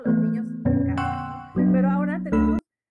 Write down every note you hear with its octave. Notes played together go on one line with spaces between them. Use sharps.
E3 A3 B3
F2 A#2 D3 B3 C#4
F#5 G5 C6 C#6 E6 F#6
G1 F#3 B3 D4
C#2 A3 D4 B5 E6